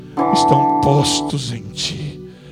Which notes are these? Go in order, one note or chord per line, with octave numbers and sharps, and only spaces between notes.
D3 E3 D4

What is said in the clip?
estão postos em Ti.